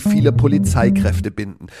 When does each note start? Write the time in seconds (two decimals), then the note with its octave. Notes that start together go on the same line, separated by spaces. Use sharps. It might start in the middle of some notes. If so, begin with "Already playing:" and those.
0.05 G#3
0.20 A#2
0.35 A#2
0.52 G3
0.66 F1
0.82 G3
1.03 F2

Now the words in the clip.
viele Polizeikräfte binden.